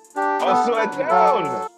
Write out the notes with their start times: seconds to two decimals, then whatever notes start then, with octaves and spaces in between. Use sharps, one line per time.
0.15 D4 G4
0.40 B3
0.47 A4
0.63 D4
0.78 B4
0.85 F#3
1.10 F#3 A4
1.32 F#3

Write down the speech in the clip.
Oh, swear down.